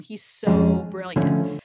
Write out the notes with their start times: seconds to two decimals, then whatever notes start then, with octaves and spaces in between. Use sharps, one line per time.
0.47 F2 F3 G#3 C#4
1.16 D3 F3 A3 C#4